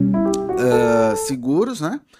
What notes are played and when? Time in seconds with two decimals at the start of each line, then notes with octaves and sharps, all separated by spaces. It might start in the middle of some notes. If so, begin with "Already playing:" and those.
Already playing: B2 G3 C#4
0.14 E4
0.25 G4
0.49 F#4
0.72 A4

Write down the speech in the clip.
uh, seguros, né,